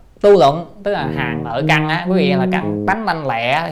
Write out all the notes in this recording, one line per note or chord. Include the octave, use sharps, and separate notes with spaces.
D#2
D#3
F#3
G#2